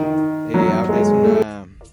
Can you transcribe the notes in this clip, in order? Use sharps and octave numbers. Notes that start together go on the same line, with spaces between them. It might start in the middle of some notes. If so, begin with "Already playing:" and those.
Already playing: D#3
F#3
G#3
A3